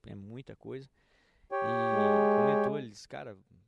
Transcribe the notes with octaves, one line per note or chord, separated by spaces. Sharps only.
G4 C#5 G5
G#3